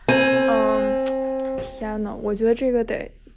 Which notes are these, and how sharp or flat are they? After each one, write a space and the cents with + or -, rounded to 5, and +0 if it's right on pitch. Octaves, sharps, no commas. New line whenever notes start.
C4 +20 G#5 +0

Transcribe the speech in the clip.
嗯，天呐，我觉得这个得